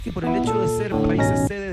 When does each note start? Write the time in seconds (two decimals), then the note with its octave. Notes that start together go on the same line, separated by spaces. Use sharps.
0.24 B3 E4
0.44 A#2 A4
0.92 A2 D3
1.17 A1 B2 C#4 D#4 A#6